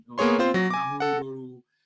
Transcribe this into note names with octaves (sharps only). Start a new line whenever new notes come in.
A#3 B3 G#4 C#5 C6
C4 F4 C5
F#3 A#6
G#5 D6
A4 F#5